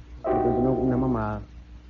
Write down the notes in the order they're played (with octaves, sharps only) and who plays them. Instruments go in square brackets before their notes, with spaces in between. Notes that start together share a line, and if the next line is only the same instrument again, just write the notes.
[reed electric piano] D#4 F#4 G4 C5 D#5 E5